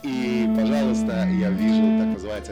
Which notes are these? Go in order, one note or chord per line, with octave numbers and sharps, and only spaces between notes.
A3
F#3
A3